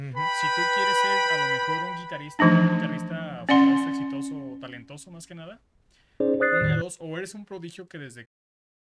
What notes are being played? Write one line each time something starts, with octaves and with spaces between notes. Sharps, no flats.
B4 G5 B5
E3 F3 A3 D4 D#4
C#4 D5 F#5 C6
C#4 D#4 G#4 C5 D5
C5 D5 D#6 F#6 A6 C7
E2 A2 D#3